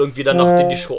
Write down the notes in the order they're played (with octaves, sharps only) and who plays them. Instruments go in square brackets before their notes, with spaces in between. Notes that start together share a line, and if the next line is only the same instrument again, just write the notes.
[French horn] F3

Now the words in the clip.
irgendwie dann, nachdem die Show